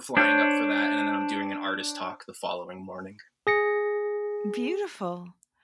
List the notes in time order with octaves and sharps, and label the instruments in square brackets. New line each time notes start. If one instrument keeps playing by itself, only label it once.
[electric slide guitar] D4 C5 C#5
[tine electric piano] G#4 A#6 C#7